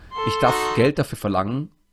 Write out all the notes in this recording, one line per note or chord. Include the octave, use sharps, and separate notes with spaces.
A4 C6
D#4 F#4